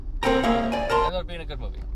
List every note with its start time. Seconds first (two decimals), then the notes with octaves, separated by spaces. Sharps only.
0.23 C4 C#4 A4 A#4 G5 A#5
0.43 C2 G#3 A#3 C#4 E5 F5
0.72 D5 G#5
0.90 A#4 A5 A#5 C6